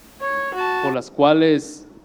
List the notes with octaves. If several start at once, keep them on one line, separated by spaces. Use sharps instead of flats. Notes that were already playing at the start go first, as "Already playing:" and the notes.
C#5
F#4 A5